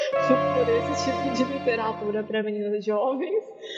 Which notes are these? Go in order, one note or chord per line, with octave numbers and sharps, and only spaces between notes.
F#2 D3 F4 C#5 E5